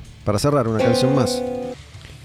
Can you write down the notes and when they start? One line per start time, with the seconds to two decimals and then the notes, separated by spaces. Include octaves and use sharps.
0.79 B3 C#4 F4 C5 G5